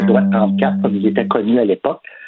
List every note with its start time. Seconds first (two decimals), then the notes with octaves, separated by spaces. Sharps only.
0.01 G2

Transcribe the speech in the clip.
de loi 34, comme il était connu à l'époque.